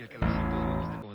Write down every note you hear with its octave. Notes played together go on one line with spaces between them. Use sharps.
A1 E2